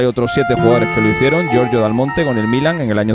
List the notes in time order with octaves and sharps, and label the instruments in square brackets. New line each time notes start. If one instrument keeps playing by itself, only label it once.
[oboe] F5
[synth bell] E3 F4 [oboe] F5
[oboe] A4 [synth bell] D#6
[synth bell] E4 F#5 G#5
[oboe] A#5 [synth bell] E6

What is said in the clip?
hay otros siete jugadores que lo hicieron, Giorgio Dalmonte con el Milan en el año